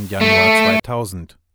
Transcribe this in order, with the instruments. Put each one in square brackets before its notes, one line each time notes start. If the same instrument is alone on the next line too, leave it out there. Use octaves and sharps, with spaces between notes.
[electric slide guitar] A3